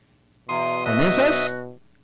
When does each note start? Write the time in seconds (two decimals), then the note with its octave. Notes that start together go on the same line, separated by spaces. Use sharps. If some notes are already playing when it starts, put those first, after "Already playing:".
0.49 E2 B2 C6 D#6
0.86 F#4 D#5 E5 D#6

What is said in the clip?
con esas,